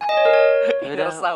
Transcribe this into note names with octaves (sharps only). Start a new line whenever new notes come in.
G#5
D#5
C#5
A#4
C#5